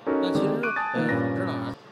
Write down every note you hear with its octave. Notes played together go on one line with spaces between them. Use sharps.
C#4 D#4 F#4 A4 A#4
D3 D#3 G#3 C4 G4 D5
C#6 D6 F#6 D7 D#7
G#5 A5 D#6 G#6 A6
D#3 F3 A#3
G2 A#2 A#3 C#4 B4 A#6